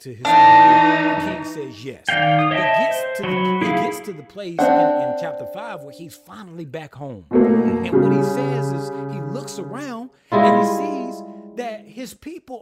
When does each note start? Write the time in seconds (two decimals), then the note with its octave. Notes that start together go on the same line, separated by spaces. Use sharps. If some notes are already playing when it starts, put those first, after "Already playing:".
0.25 E3 D4 D#4
2.09 D#3 D5 F5 G5
2.39 D#6
2.51 C#5 D#5 E5 G5 A5
2.91 C5
3.23 F#3 F#4 B5
3.62 E4 G#4 A4 F5 B5
4.59 C4 D4 F#5
7.31 B2 A3 A#3
7.93 C#3 G3
10.32 G3 G#3 E4 F4